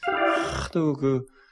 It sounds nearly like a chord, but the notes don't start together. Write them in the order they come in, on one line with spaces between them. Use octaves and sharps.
F5 G4 E4 D5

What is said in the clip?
하도 그